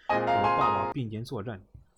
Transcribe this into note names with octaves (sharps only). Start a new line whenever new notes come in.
A#2 G#3 C4 D#5 G#5
F5 A#5
G#5 C6
A#5 D#6